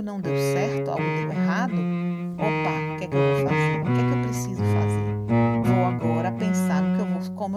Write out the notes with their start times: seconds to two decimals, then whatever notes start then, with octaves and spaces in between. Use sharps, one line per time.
0.25 C#3
0.97 D#3
1.32 F#3
1.69 F3
2.40 D#3
3.13 C#3
3.49 D#3
3.85 B2
4.57 G#2
5.29 A#2
5.65 B2
6.01 A#2
6.37 F#3